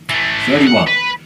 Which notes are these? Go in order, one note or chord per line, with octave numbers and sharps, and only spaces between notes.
E3 A3
F#5
B4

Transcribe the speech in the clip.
31.